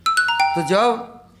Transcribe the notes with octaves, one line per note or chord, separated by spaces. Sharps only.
E6
F#6
A#5
G5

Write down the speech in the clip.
तो जब